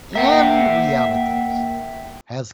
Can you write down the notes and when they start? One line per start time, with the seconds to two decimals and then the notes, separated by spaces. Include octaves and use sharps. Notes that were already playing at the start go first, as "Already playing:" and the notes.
0.15 A#3 A#4 E5 F#5 G5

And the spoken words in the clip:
and realities has